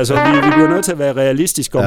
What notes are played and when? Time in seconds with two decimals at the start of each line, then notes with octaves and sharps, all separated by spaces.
0.16 D4
0.25 D#4
0.34 C#5
0.42 G4
0.51 D#4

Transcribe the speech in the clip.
Altså, vi, vi bliver nødt til at være realistiske ja.